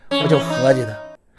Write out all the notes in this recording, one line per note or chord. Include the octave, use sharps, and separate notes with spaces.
C#4
E3
C#4
E3
D#4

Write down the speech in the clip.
我就合计的，